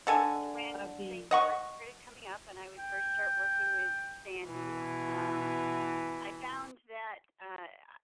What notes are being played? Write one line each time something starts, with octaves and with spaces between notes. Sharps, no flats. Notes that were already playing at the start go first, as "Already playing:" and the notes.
D3 A4 G#5
D#5 F#5 C#6
G5
B2 E3